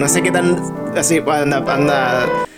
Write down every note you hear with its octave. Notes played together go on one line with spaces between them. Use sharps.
C3 E3 G3 A4
B2 A3 D4
E3 G3 D4 G4
C5
D5
C5
E3 A3 D4 B4